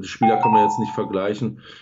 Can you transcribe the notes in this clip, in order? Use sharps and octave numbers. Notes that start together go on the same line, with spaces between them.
G5
F#5
A#5
A5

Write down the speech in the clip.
die Spieler kann man jetzt nicht vergleichen